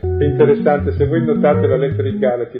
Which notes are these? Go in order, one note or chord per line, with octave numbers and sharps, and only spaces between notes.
F2 F#4
C3
A#3
F#3
F2
C3
A#3
F#3
G#2 A#4
D#3
G#2
G#3